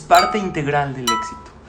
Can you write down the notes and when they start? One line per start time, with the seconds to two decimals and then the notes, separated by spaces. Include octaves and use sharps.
0.15 F#5 D#6 E6
1.07 B5 E6 B6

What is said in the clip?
parte integral del éxito.